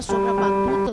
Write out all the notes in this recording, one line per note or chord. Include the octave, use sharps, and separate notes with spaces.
G3
G3
G3